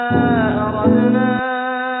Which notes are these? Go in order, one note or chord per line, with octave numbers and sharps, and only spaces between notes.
F#1 E2 B2
B2 A3 D4 B4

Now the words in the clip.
اردنا